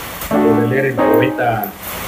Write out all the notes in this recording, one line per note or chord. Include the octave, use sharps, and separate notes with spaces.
A3 D4 F#4
C4 D#4 G#4 C#5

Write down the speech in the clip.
Baudelaire el poeta,